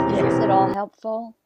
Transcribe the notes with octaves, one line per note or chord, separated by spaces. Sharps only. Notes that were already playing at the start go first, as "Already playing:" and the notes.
Already playing: E1 E2 C3 E3 A#5
E1 E2 C3 E3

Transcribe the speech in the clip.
is yeah, this at all helpful